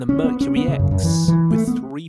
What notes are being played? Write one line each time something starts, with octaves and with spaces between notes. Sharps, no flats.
C#4
B3
C#4
B3
C#3
F#2
F#2
E3
E3
A3
B3